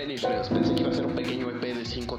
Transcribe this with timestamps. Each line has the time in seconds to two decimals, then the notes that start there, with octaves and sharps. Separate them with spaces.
0.23 B4 C5 F#5
0.50 A2 E3 B3 C4 D#4 F4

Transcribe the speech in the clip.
Enigmas, pensé que iba a ser un pequeño EP de cinco